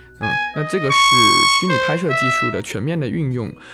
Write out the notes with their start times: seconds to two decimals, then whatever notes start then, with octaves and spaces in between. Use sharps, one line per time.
0.22 G#5
0.55 D#5
0.90 C#6
1.69 C5
2.10 E5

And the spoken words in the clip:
嗯，那这个是虚拟拍摄技术的全面的运用，